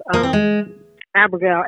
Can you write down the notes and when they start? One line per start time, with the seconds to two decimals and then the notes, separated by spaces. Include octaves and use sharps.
0.13 A#3
0.23 C4
0.33 G#3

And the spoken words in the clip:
um, Abigail